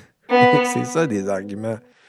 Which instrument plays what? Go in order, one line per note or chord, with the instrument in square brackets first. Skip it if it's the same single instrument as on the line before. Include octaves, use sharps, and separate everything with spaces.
[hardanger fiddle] B3